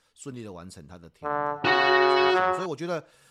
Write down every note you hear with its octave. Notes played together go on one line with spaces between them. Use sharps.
D3
C#3 F#4 F#5
F#3